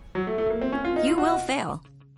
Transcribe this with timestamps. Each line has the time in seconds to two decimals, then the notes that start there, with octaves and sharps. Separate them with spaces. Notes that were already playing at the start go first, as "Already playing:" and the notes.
0.15 F#3
0.27 A3
0.38 A3
0.50 A#3
0.61 C4
0.72 C#4
0.85 F4
0.96 D#4
1.07 F4
1.18 F#4